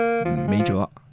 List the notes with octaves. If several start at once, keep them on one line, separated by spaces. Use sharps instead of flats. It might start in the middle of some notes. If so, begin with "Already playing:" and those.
Already playing: A#3
F3
F3
G#3
F3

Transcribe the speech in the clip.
嗯，没辙。